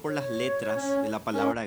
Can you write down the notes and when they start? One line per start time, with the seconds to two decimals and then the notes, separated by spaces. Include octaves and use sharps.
0.09 C#5
0.76 C#4
1.33 C#4 A#4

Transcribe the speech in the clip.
por las letras de la palabra